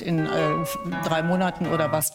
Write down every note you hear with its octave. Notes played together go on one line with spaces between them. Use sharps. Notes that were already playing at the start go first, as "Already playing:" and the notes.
G4
C#5
E3
A#2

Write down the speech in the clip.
in äh, drei Monaten oder was